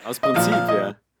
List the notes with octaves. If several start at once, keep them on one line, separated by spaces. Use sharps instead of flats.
D#5
A#2 F3 F5
F5
D#5